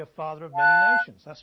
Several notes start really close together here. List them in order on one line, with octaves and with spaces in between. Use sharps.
F5 A5 F#6